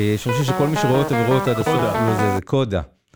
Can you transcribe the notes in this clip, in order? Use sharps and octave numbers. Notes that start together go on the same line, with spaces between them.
B4
F#3
G#3
D#3
A#3
G3
E5
B3
E3
A3
F#3
B3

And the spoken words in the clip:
שאני חושב שכל מי שרואה אותו ורואה אותו עד הסוף, קודה. לא זה, זה קודה.